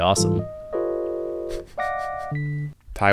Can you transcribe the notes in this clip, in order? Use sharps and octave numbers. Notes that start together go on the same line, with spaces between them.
G#2 E3 G3 F4 A4
D#5
F4 G4 A4 B4 C#5 D#5
D5 D#5 F5 F#5 D6 A#6
D3 B6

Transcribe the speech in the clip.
awesome. Ti